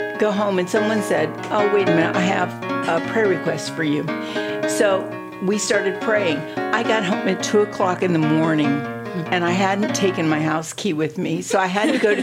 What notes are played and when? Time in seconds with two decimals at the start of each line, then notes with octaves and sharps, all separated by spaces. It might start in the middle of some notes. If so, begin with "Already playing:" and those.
Already playing: D#4 G#4
0.14 F#3
0.34 A#2
0.56 F#3
0.76 A#2 D#4 G#4
0.97 F#3
1.17 A#2
1.38 F#3
1.58 F#3 C#4 F#4
1.80 A#2
1.86 D#4 G#4
2.00 A#2
2.14 D#4 G#4
2.22 A#2
2.42 A#2
2.62 F#3
2.69 C#4
2.84 F#3
2.97 C#4
3.04 A#2
3.24 G#3 C#4
3.46 G#3
3.66 C#3
3.87 C#3
4.08 G#3 A#3 D#4
4.28 G#3
4.35 D#4 G#4
4.49 C#3
4.63 D#4 G#4
4.70 G#3
4.90 A#2
5.11 F#3
5.32 F#3
5.52 F#3
5.73 F#3 D#4 G#4
5.94 F#3
6.01 C#4 F#4
6.16 A#2 A#4
6.29 D#4 G#4
6.35 F#3
6.57 G#3 C#4 F#4
6.77 A#2
6.84 C#4 F#4
6.98 G#3
7.12 A#3 D#4
7.19 G#3
7.40 A#2 C#4
7.60 G#3
7.81 A#2
8.02 A#2
8.22 A#2 A#3
8.43 G#3
8.64 A#2 A#3
8.84 A#2
9.05 G#3
9.26 A#2
9.47 A#2
9.68 A#2
9.82 D#4
9.88 A#2 C#4
10.09 F#3
10.29 A#2